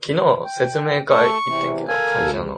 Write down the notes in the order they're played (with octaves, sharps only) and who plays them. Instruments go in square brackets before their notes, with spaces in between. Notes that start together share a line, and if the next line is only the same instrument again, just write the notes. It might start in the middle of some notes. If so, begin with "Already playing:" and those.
[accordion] G5
[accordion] A3 A4 [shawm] C#6
[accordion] E2 C3 E3
[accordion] A4 A#4 F5 [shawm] G#5